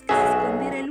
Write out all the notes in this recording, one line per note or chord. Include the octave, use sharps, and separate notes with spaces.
B1 F#3 G#4 E5